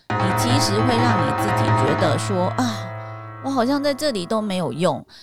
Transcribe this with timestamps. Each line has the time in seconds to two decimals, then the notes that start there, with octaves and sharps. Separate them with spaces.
0.10 G#2
0.20 A2
0.30 G#2
0.40 A2
0.50 G#2
0.59 A2
0.69 G#2
0.79 A2
0.89 G#2
0.98 A2
1.09 G#2
1.19 A2
1.28 G#2
1.38 A2
1.48 G#2
1.58 A2
1.68 G#2
1.78 A2
1.88 G#2
1.99 A2